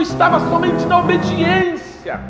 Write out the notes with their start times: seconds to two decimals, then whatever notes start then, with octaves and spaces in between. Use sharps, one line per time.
0.09 C3
0.28 E3 G#3 B3
0.45 C3
0.63 E3 G#3 B3
0.83 G#2
1.01 D#3 F#3
1.20 G#2
1.37 D#3
1.43 F#3